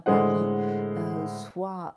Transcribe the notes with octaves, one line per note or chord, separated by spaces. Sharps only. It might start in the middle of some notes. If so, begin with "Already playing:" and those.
A2 D3 G#3 G#4 C5 F#5